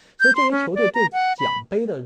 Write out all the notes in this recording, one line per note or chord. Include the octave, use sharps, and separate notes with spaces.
G6
C6
C#4
D5
A#5
F#5
B5